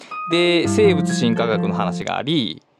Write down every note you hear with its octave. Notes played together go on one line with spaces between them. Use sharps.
D#6
E4
G2
F3
G#6
A4
F3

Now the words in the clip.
で、生物進化学の話があり、